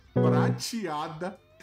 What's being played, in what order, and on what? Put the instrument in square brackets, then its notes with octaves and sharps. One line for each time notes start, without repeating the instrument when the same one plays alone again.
[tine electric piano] B2 F#3 B3 G#4 B4